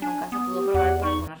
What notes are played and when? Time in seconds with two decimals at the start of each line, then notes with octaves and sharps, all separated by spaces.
0.02 D4 G#5
0.32 B3 D#6
0.51 G4
0.74 E2 D5 F#5
1.03 D#4 C#6